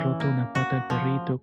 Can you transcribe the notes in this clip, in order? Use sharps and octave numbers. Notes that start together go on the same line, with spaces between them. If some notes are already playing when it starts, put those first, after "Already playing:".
Already playing: E3 C#4
A#3
F#4
F3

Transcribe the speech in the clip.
roto una pata al perrito,